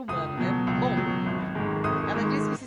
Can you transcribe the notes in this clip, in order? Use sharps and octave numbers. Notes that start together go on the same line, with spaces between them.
C#2 D#6
B2 F#3
C#2
B2 F#3
G#1
G#2 D#3 G#3
G#1 D#6
G#2 D#3 G#3